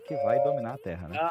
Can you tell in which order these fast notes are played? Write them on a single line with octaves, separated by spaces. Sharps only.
C#5 F5 D5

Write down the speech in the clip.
que vai dominar a Terra, né?